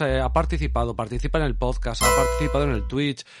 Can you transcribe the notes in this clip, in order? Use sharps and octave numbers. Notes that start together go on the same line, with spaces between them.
B1
F1
A#1 B4 E5 C6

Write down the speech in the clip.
eh, ha participado, participa en el podcast, ha participado en el Twitch,